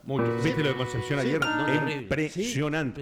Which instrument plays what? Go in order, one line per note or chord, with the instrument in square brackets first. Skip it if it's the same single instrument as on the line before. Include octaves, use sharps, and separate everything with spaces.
[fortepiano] A#2 [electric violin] F#4 B4
[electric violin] D4 [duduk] D#4 [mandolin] F6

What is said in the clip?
Mucho. ¿Viste lo de Concepción ayer? Impresionante.